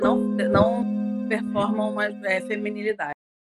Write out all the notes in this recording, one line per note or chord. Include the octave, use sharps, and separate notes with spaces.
G#3 B3 C5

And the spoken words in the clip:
não, não performam uma é, feminilidade.